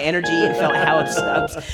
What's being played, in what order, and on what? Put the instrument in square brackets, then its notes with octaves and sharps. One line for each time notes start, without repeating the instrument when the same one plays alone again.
[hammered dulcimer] A#2 F3 G#3 D#4 [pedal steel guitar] G#5
[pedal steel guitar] G#5
[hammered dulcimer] A#2 F3 G#3 D#4 [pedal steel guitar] F5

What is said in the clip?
energy and felt how ups, ups,